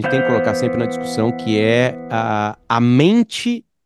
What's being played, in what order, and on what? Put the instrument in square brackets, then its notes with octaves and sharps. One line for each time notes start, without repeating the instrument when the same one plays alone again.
[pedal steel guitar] E3 B3 C5 F5 G6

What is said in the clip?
gente tem que colocar sempre na discussão, que é a, a mente